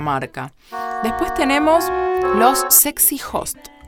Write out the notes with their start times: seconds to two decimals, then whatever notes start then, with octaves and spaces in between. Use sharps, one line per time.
0.72 A#3 F#4
1.73 F4 F#4 G#5
2.23 C4 A4 C#5